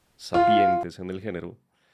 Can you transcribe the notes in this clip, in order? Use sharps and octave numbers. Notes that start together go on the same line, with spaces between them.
F4